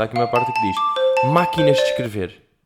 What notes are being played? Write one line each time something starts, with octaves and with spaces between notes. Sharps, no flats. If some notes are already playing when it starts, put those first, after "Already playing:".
F5
A5
A5
D6
C5
A5
A5
C5
D5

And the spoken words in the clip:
Há aqui uma parte que diz máquinas de escrever,